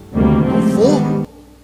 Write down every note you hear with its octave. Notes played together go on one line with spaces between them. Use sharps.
D2 C3 D#3 G3 A#3
C#2 C3 F3 A3 C4
G#2 D#3 G3 B3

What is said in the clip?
Não vou.